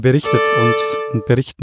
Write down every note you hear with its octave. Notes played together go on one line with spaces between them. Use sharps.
A4 D5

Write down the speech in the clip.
berichtet und einen Bericht